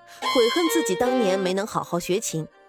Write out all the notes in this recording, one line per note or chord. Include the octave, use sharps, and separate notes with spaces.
C6 C#6
A#4
C4 G4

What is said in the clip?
悔恨自己当年没能好好学琴，